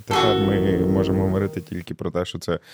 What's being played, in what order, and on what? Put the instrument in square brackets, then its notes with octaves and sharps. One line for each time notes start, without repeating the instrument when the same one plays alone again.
[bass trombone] A1 [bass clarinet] D#3 [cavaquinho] F#4 G#4 A4